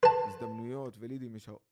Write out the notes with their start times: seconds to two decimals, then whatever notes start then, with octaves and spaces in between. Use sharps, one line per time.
0.03 B4 A5